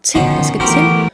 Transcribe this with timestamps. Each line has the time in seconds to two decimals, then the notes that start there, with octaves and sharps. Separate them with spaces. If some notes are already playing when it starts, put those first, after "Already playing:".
0.15 B2 D3 D#3 F3 B3 C#4 F#4
0.60 E3 F#3 A3 B3 F#4 G4 A#4 C5